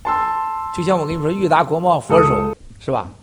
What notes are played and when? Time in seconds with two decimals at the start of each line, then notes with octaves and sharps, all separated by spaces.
0.05 A5 C6 E6
2.09 C#2 A4 D#6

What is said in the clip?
就像我跟你说，裕达国贸佛手是吧？